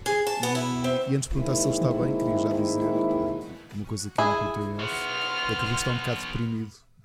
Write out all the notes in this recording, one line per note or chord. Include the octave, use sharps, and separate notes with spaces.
G#4
A5
B3
E4
C4
D#3 G#3 A#3 C4 E4
E4 G#4
F#3 B3 C6 F6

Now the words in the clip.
E, e, antes de perguntar se ele está bem, queria já dizer uh, uma coisa que ele me contou em off: é que o Rui está um bocado deprimido